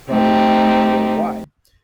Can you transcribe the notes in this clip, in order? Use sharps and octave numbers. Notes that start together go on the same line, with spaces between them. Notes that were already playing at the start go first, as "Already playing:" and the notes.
A3 C4 D#4 G4